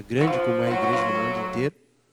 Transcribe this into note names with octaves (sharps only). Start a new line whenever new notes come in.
F#3 F#4
F3 F4
F4
F#3 F#4
F#4
F4
A3
A3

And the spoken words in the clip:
grande como é a igreja no mundo inteiro,